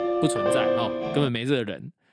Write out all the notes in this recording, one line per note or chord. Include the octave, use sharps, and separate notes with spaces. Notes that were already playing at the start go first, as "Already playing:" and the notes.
Already playing: F3 C4 F4 D5
D5
C3 E3 B3 D4 C5
E2 D3 A3 C4